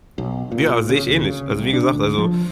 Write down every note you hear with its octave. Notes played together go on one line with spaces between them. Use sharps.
B1
A#2
C#3
D2
C#3
C2
D4
D2
F3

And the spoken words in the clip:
Ja, sehe ich ähnlich. Also wie gesagt, also